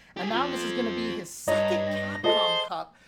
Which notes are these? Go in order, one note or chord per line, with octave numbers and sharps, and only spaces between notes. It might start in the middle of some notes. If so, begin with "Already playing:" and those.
G4 G#4
C4 F4
G2 C#5 D#5 A#5
A#6
G#4 A4 C5 D#5 G7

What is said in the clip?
And now this is going to be his second Capcom Cup.